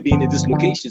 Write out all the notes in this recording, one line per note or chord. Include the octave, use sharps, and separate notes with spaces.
G2 D3 F3 B3
D3 F3 B3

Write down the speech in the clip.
being in this location.